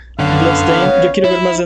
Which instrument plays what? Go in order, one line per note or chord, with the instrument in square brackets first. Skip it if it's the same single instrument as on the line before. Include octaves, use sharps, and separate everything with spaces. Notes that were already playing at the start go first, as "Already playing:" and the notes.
[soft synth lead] F#2 [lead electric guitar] D3 [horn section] B3 C#4 F5
[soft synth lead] C#5
[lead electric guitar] E4